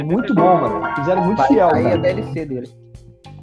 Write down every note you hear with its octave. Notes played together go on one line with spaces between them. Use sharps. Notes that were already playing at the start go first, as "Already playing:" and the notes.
F6
E3 G#3 E4 C5 A5 C#6
F5 A#5 C#6 F6 G6
D#5 G#5 A#5
G#2 B2
F1 E3 F7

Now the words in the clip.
Tem Muito bom, mano. Fizeram muito vai fiel, sair a cara. DLC dele.